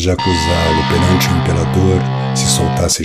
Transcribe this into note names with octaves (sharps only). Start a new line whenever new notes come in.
C2 A#5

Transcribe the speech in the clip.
de acusá-lo perante o imperador se soltasse